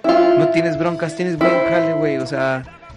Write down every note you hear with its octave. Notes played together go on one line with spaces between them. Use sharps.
E4 F4
E4 C5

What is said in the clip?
no tienes broncas, tienes buen jale, güey, o sea,